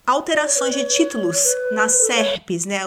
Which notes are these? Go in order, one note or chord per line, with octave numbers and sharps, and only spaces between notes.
D5
C#5
B4
C#5
B4
B4
A4
B4
C#5